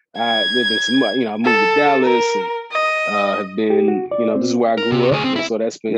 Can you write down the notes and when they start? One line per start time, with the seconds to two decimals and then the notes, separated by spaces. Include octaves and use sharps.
0.20 G#6
1.44 A4
2.03 A#4
2.72 D#5
3.70 G4
3.88 F#4
4.11 D5
4.35 C4
4.78 A#4
4.92 C3
5.11 D2 G#4
5.24 C4
5.36 E4 E5